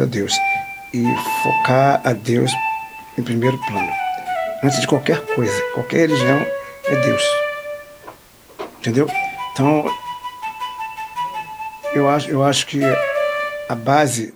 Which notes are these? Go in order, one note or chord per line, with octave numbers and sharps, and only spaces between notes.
G5
A5
B5
A5
G5
A5
B5
A5
A5
G5
G5
F#5
F#5
E5
F#5
E5
D5
A4
A4
B4
B4
C#5
C#5
D5
F#5
G5
B5
A5
B5
B5
B5
A5
B5
A5
A5
B5
A5
A5
D5
E5
D5
C#5
D5